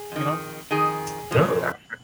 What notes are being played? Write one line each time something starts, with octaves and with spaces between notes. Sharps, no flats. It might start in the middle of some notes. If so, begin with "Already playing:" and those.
Already playing: G#4
F2 D#3
F2 D#3 G#4
F2 C#3 F3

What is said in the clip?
You know, No, I,